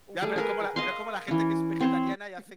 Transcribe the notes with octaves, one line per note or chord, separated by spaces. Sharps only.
A3 G#4
G#4 A#4 B4
D#5 F5 C6
E3 C#4
C4 C5 C#5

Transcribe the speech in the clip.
Ya, pero es, como la, pero es como la gente que es vegetariana y hace